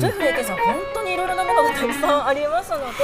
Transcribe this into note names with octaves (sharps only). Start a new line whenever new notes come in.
E4
C#5
C#5
A#4
C#5
C#5
A#4
C#4
A#3
C#4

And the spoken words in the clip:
ジョイフル AK さん本当にいろいろなものがたくさんありますので、